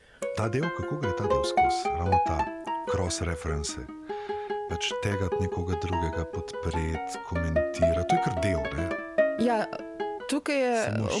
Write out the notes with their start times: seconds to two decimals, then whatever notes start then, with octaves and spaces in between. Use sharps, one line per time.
0.22 B4 C#5
0.42 F4
0.62 F4 C5
0.83 F4
1.03 F4 B4
1.24 G#4
1.30 C5
1.44 F4
1.57 F#5
1.64 F4
1.85 G#4 G5
2.06 B4
2.12 G#5
2.26 E4
2.39 A5
2.47 E4
2.66 E4 A#5
2.87 B4
3.07 E4
3.27 B4
3.48 G#4
3.69 D#4
3.88 D#4
4.09 G#4
4.29 G#4
4.50 G#4
4.71 G#4
4.91 B4
5.11 B4
5.32 G#4
5.52 G#4
5.72 G#4
5.92 E4 A#5
6.13 B4
6.33 G#4
6.53 B4
6.73 C#4 A5
6.94 A#4 F#5
7.14 A#4
7.35 C#4 D5
7.55 F4 D#5
7.76 C#4
7.82 E5
7.96 F4
8.10 F#5
8.17 A#4
8.37 C#4 E5
8.57 A4
8.65 C#5
8.78 E4
8.91 D5
8.98 E4
9.18 C#4 D#5
9.38 E4
9.59 A4
9.79 E4
10.00 G#4
10.20 B4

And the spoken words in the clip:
ta del, kako gre ta del skozi, ravno ta cross-reference. Pač tega nekoga drugega podpreti, komentirati, to je kar del. Ne? Ja, tukaj je moš...